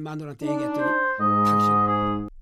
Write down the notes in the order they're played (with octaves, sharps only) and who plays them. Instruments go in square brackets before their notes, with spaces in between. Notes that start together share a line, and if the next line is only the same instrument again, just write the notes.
[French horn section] D4 D#4
[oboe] C5
[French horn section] G#2 [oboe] D#5
[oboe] G#4